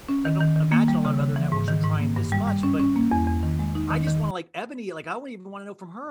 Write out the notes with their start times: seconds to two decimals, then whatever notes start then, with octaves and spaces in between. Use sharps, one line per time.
0.09 C#4
0.25 D#3
0.40 D#3
0.56 D#3
0.72 A#3
0.88 G3
1.05 C#3
1.20 C#3
1.36 E3
1.52 G#2
1.68 D#3
1.83 G#2
1.99 A#3
2.16 G2
2.32 G3
2.47 G3
2.63 C#4
2.79 C#4
2.96 A#3
3.11 E2
3.27 E2
3.43 D#3
3.59 G#3
3.75 D#4
3.91 D#3
4.07 D#3